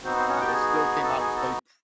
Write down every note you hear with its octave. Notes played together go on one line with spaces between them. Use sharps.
B3 C4 D#4 F#4 C5
C4 C5
C#4 C#5
F#5
G4 G5
A5
G#4 G#5
A4 A5
G#4 G#5
A4 A5